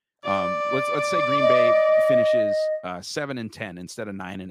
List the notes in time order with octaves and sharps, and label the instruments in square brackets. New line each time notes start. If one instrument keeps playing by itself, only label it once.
[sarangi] D5
[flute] D#5